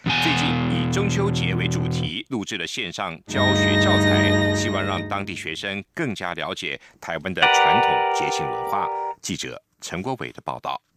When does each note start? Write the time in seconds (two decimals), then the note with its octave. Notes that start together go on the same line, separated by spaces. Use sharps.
0.06 E2 B2 G#5
3.30 D2 G2 D#4 G#4 D#5 A#6
7.43 G4 A#4 B4 D5 F#5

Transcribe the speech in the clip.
最近以中秋节为主题录制了线上教学教材，希望让当地学生更加了解台湾的传统节庆文化。记者陈国伟的报道。